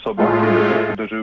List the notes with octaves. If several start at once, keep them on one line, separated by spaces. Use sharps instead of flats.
A2 G#3 A3 F4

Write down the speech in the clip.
собаки или кошки даже